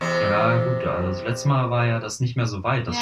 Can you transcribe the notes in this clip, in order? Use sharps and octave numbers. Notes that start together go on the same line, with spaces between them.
E2 C3 C4